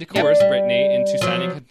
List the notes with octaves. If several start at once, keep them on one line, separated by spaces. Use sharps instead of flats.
D4
G3
F3 F#3